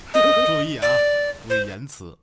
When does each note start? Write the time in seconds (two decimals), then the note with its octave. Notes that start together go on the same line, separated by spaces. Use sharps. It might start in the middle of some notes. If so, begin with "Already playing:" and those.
0.14 D#5
0.82 D5
1.50 C5